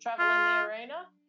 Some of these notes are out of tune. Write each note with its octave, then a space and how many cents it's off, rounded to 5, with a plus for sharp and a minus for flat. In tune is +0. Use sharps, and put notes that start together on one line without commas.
F4 +0